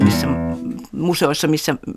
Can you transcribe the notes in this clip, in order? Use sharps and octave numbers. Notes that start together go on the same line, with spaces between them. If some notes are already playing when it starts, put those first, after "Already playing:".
G#2
A#2
E2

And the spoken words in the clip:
missä, museoissa, missä